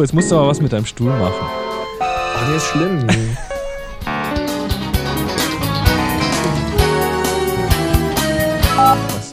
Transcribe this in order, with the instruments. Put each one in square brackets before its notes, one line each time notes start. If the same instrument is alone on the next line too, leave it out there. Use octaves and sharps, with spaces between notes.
[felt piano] E1 A2 C#3 F#3 G#3 A#6
[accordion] C3 F#3 A3 [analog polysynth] A4 C5 [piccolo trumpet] C6
[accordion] F3 D#6 E6 [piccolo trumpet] D5 [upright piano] F#5
[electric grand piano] C#5
D2
D4
[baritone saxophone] C#3
E3
C4
C#4
B3
D3
C4
D#3
[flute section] G#4
G4
D#5
E6